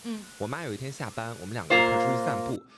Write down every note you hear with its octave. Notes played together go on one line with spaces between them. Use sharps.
A#2 A#3 F4 C5